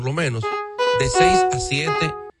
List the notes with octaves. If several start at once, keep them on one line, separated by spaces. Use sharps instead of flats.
G#4
B4
F#4
G#4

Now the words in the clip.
lo menos, de seis a siete